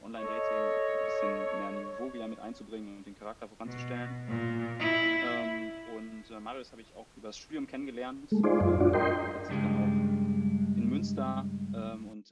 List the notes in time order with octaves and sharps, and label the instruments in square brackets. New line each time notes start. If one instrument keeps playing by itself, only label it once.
[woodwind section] A4 D#5 [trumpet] C#5
[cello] B2
A#2
E4
[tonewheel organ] G#3 A3
D#4 F4 G#4 C5 D5
F#2 F4
D4 F4 F#4 D5
A#4 D#5 G5 C6
[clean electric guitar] G2 C#3 G3 G#3